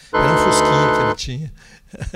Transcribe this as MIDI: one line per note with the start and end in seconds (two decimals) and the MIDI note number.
0.14 1.12 38
0.14 1.12 63
0.14 1.12 69
0.14 1.12 71
0.14 1.12 84
0.14 1.12 90